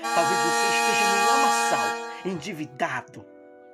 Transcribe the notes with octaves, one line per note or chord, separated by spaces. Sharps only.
A#3 G#5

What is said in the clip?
Talvez você esteja no lamaçal, endividado,